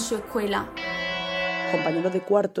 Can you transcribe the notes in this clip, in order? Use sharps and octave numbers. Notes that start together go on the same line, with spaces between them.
F3 E4 C#5 F#5